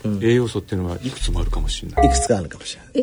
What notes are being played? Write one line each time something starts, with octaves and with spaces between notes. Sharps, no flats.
D#1
C2 G#4 F5 F#5